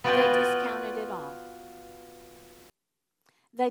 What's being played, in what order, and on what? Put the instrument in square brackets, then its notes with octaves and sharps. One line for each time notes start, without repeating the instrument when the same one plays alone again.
[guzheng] B3 F4 F#4 D5 G5 G#5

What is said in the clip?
they discounted it all. They